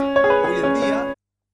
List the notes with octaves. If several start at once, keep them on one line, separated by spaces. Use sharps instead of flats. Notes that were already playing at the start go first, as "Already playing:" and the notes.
Already playing: C#4
C#5
G#4
B4
G#4
C#4
C#4